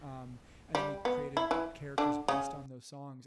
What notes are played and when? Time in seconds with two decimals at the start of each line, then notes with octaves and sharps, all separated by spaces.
0.75 G3
1.05 B3
1.37 E4
1.51 E3 E4
1.98 D3 D4
2.28 C#3 C#4